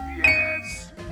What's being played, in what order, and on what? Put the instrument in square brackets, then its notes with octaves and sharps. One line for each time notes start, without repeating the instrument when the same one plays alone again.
[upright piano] C#7 D#7